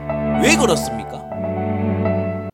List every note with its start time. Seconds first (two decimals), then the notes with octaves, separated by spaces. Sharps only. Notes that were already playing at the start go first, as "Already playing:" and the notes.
Already playing: D2 D3 A3
0.09 E5
0.34 F#5
0.46 G5
0.58 F#5
0.71 E5
0.83 G5
1.32 G2 F#3 A3 E5
1.44 E5
1.57 F#5
2.05 E5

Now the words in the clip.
왜 그렇습니까?